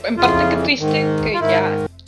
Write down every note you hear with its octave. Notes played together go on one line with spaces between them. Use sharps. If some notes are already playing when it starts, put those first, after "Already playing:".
F2 C#3 E3 F4
G#2 D#3
F4
G#2 D#3 E4